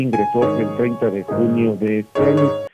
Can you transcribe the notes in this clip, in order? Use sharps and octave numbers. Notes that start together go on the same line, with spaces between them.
G#5
G#2 D#3 G#3 D#4 G#4 C#5
G#2 D#3 G#3 D#4 G#4
G#2 D#3 G#3 D#4 G#4 C#5
C#5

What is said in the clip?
ingresó el 30 de junio de este año.